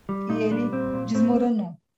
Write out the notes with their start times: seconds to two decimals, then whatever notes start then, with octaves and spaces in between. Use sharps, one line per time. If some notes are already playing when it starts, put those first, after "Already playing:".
0.09 G3
0.29 A#2 D#4
0.51 G3 D4
0.72 A#2 C4
0.93 A#2
1.15 A2 C4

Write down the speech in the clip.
E ele desmoronou.